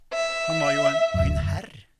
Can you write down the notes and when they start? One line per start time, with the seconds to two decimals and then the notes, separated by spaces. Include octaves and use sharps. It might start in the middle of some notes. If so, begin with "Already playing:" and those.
0.13 E5
1.14 D1 F#2